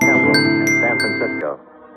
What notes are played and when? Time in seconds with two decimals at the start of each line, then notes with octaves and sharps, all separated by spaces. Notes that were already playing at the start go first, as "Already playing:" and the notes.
0.01 C3 E3 C7
0.15 C3
0.23 A2 D3
0.34 G6
0.45 A2
0.67 C7
1.00 G6